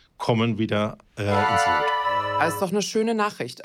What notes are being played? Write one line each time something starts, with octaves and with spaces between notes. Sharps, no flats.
A4 D5 F5 F#5 B5
G#2 E6